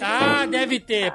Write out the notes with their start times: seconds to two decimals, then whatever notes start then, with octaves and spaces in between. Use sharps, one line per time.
0.08 D#4
0.20 A2 F3 A#3 C#4
0.33 E4
0.45 D#4